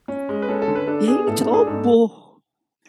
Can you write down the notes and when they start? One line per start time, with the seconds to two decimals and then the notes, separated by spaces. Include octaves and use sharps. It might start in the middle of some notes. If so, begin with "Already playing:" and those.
0.08 C#4
0.29 G#3
0.42 B4
0.48 C#4 A4
0.62 A4
0.68 D3
0.75 B4
0.87 D4 A4
1.07 B3 G#4
1.27 A2 A4
1.41 A4
1.47 D4
1.54 G#4
1.67 G#2 A4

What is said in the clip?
Ya ini ceroboh.